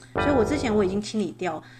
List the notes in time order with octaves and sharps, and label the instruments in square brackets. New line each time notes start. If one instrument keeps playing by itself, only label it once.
[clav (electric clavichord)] G1 E2 G3 B4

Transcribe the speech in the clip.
所以我之前我已经清理掉